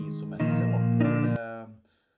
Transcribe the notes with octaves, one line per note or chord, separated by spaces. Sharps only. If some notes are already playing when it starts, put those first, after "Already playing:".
Already playing: D#3 G#3
A#2 D#3 F3 A#3 D#4
D#4
D3 D4